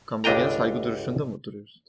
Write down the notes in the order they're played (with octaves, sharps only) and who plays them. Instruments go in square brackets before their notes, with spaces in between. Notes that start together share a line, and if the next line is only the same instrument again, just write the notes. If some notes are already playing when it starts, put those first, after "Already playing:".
[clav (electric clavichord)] G1 C#2 D4 D#5 G5 A#5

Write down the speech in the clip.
Kambogya'na saygı duruşunda mı duruyoruz?